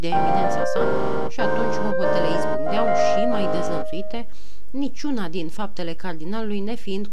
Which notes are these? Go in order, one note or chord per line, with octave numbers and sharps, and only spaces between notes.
D2 C3 D#3 G3 G5
F5
D5
C5
D2 C3 D#3 G3 A#4
D2 D3 G#3 D#4 C5
C5
D2 D3 G#3 D#4 D5
D#5
G#2 D#3 G#3 C4 F5
D#5
F5
D#5
G#2 D#3 G#3 C4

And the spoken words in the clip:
de eminența sa și atunci hohotele izbucneau și mai dezlănțuite, niciuna din faptele cardinalului nefiind